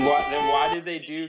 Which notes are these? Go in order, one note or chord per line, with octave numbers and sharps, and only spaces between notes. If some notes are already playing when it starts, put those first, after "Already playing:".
Already playing: G4
A4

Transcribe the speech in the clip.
Then why? Then why did they do?